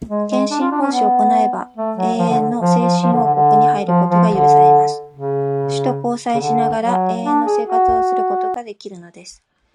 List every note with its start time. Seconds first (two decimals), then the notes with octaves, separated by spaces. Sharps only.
0.09 G#3
0.29 G#3
0.51 D4
0.61 F4
0.71 D4
0.82 C#4
0.92 B3
1.77 A3
1.97 F#3
2.19 F3
2.29 D3
2.40 D3
2.61 F3
2.81 F3
3.03 F3
3.13 D3
3.24 D3
3.34 D3
3.87 F3
4.09 F3
4.29 D3
5.14 C#3
6.35 C#3
6.40 D3
6.82 F#3
7.25 D4
7.45 G#4
7.67 F#4